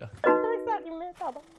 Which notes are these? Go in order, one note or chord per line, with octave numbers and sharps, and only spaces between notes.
D#4 F#4 B4 D#5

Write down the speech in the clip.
Ah. C'est vrai que ça rimait, pardon.